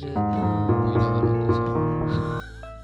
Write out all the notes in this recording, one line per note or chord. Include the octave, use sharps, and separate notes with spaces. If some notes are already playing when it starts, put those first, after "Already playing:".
G#2
G#2
A#2
A#2
A#2
A#2
D#3
D#3